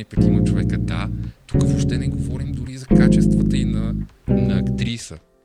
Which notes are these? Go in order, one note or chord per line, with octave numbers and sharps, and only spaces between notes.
A#1 G#2 F3
E1 D2 C#3 F#3
G#1 G#2 F3 A#3
C2 B2 G3